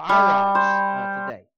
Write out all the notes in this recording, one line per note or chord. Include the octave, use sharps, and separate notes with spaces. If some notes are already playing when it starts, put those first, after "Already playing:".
G3
C5